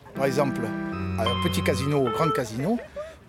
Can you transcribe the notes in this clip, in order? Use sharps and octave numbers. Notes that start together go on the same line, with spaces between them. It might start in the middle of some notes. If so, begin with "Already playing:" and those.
E3 G3
F#2 D#6 E6
C6
A4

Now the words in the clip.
par exemple, à un petit casino, au grand casino,